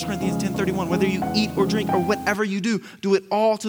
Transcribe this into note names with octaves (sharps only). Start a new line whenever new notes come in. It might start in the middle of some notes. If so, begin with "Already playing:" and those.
Already playing: E2 C#3 F3 F5
C#3 F3 G#3
E2
C#3 F3 G#3
E2 F#5
C#3 F3 G#3
F2 G5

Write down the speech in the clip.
corinthians 10.31 whether you eat or drink or whatever you do do it all to